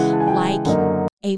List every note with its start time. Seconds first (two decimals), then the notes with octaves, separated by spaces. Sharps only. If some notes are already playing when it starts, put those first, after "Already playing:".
Already playing: C#3 E3 G#3 F#5
0.13 A5
0.20 G#5
0.28 G5
0.65 F#2 D3 F#3 A#3 D#4